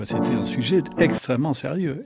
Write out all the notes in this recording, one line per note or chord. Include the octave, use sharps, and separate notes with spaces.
A#2 F#3 A3 D4
A2 F#3 B3 E4